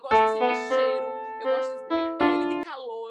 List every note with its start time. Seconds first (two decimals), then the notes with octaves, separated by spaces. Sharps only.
0.11 A3 A4
0.40 B3
0.70 C4
1.45 C4
1.90 E4
2.20 D4 F4